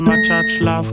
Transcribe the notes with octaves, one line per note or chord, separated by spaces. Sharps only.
A#6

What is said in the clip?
ma chat lave